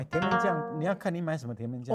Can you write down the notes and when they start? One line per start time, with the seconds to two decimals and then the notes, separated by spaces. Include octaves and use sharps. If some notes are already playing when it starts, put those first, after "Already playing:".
0.13 F4
0.22 F#3
0.31 A#3